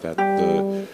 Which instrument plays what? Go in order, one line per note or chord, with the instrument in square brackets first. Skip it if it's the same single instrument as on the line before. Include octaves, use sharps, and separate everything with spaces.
[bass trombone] G3 [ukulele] G4